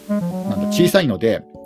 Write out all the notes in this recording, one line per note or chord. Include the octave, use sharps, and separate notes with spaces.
G#3
F3
F#3
G3
G#3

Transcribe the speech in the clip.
なんだ小さいので、